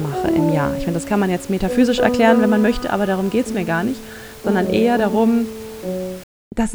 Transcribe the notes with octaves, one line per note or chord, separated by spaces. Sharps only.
G#4
F#4
E4
D4
C#4
B3
B3
B3
A3
A3
G#3
F#3
G#3
A3
A3
F#3